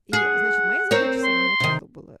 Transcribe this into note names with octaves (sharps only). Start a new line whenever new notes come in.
G#4 F#5
C4 A#4 C#5
C6
C3 D#3